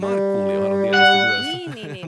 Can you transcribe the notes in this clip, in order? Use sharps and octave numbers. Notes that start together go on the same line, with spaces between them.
G3
F#5